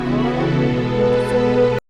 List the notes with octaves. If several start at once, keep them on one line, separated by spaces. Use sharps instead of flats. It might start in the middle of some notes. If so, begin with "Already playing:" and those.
Already playing: C#3 E3 B3 E4 F#4
A4
B2 G#3 B3
B4